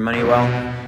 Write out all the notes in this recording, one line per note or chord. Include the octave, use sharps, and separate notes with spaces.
F#2
C3
G2
B2